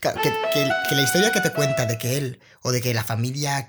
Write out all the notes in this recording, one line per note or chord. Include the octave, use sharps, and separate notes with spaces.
A4
E5
F#5
E5